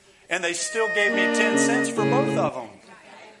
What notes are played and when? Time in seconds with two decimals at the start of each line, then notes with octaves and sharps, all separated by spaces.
0.59 D#5
1.07 A#3 D4
1.53 C#3
1.96 A2 C#3 G#4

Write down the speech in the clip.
and they still gave me ten cents for both of them